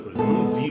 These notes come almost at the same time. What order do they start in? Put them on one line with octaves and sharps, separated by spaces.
B3 A4 G#3